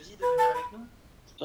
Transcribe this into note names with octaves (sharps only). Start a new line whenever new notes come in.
B4 B5
A5
B5